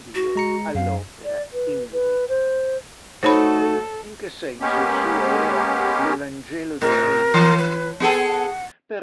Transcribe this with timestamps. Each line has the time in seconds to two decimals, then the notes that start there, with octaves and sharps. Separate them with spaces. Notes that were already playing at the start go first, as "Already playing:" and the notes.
0.15 F#4
0.36 G#3 A#5 C#7
0.75 F#2 F5
1.25 D5
1.53 B4
1.92 B4
2.29 C5
3.23 A3 D#4 F#4 A4 C5 C#5 B5
4.61 G#3 A#3 B3 C#4 G4
6.82 A2 A#4
7.34 E3
7.58 B4
8.00 B3 G#4 A4 A5
8.28 F#5